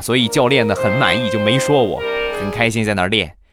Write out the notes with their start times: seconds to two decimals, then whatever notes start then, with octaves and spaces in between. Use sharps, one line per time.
0.13 F3 A#3 D4 A#4
0.74 C3 F3 C4 D#4 C5
1.36 F3 C4 D#4
1.98 C3 G3 D4 A#4
2.29 G#4